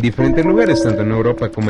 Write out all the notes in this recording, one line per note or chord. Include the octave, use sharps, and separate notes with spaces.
E4 E5
D#5
E4 D5
C#5
E4 D5
C#5
D5